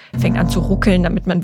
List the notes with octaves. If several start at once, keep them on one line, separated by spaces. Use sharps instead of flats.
F#1 B2